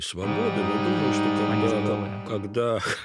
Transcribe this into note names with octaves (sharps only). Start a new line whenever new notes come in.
G#2 G3 D#4